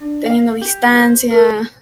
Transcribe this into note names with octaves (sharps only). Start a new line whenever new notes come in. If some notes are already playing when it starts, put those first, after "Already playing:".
Already playing: D4
F5
G4
C5
A#4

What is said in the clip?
teniendo distancia.